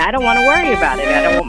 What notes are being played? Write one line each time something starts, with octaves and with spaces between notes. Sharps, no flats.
G5
G4
C#4 D#5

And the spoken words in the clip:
I don't want to worry about it. I don't want